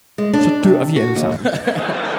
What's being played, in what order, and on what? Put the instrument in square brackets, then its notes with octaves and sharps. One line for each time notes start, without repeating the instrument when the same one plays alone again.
[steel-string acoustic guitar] G#3
D4
C3
F#4
D#2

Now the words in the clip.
så dør vi alle sammen.